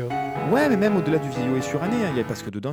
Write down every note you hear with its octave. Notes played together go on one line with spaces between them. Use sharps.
C#3 F#5
E3 G#3
C#3 E5
E3 G#3
C#3
E3 B3 D4
C#3 D5
E3 B3 D4
A2